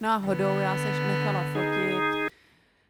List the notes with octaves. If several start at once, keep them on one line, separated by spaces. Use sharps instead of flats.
D3 B3
D#4 G#4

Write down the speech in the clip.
Náhodou já se nechala fotit